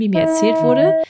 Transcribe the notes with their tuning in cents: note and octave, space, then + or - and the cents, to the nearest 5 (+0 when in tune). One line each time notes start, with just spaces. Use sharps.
E4 -45